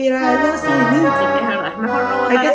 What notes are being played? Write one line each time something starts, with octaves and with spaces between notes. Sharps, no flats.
D#2 D#4 D#5
C#3 E3 D#4 D#5
G2 C#4 C#5
E3
G2 B3 B4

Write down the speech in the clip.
a ir a... No, sí, sí. Es verdad. Es mejor no Hay votar.